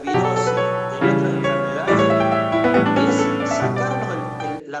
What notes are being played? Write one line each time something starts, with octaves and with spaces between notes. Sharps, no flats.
F#4
B2 F#3 G4
A4
A4
B4
C#5
C#3 E3 G3
C#5
A2 E3 G3 D5
C#5
E5
G5
E5
E4
B3
A2 E3 G3 B3
D4
C#4
B3
A4
D5
E5
B2 G3
D5
G5
G5